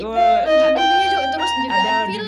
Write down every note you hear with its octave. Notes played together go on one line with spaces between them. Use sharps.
F5
D#5
G5
A#5
A#5